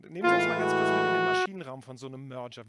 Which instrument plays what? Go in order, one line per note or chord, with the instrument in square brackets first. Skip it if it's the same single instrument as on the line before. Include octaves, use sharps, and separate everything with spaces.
[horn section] A2 E3 G#3 F4
F#4